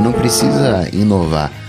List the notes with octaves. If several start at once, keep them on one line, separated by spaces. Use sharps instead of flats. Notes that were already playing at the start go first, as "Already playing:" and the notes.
Already playing: A#2
A3
C2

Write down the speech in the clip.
Não precisa inovar.